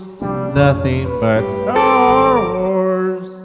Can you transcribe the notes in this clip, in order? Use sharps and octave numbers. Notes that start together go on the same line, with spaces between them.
C3 F3 G3 A#3 D4
A1 F2 A#2 C#5
B4
G2 A3 G4 B4
A4 A#5 D6
G#1 G3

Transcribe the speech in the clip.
nothing but Star Wars.